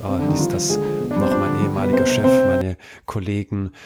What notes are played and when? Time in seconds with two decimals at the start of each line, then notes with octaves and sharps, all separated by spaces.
0.08 C3 C4
0.18 D3 D4
0.23 G3
0.28 D#3 D#4
0.39 F3 G3 F4
0.55 G3
0.70 D3 G#3 G#4
0.85 F3
1.00 B2
1.11 D4 D5
1.16 G3 C4 C5
1.31 F3 D4 D5
1.46 D3
1.62 G3
1.78 B2 B4
1.93 C3 C4 C5
2.09 C3
2.24 C3 C4 C5
2.39 C3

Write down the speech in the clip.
Ah, liest das noch mein ehemaliger Chef, meine Kollegen?